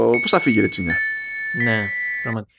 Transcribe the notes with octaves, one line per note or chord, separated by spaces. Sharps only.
C#7
A6
B6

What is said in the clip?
πώς θα φύγει η ρετσινιά. Ναι, πραγματικά.